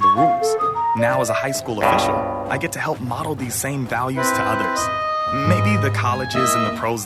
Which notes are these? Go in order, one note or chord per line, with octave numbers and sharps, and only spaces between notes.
C#6
F5
A4
D#6
A#5
D5
E5
C#2 G2 B2
C4 E4 B4
D#5
G#2 G3 B4
G#5
A#3 E4 D#5 E5 E6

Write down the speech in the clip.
the rules. Now, as a high school official, I get to help model these same values to others. Maybe the colleges and the pros